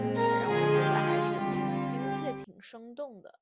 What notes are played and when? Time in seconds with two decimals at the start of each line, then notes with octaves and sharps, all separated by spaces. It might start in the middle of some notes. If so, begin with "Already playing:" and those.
Already playing: A#2 G#3 C4
0.16 A#4
0.46 D3 F3 G#3 G#4
0.77 G4
1.07 F4
1.37 D3 G3 C4 F4 G4
1.67 F4
1.97 G4